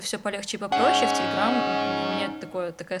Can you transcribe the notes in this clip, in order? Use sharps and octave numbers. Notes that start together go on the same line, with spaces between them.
C#4 D#4 G#4 F#5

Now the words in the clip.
все полегче и попроще. В Телеграм для меня это такое, такая